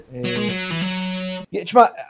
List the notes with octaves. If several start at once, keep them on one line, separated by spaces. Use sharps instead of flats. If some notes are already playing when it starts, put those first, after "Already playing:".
F#3
G#3
F#3
E3
F#3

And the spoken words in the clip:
אה, תשמע,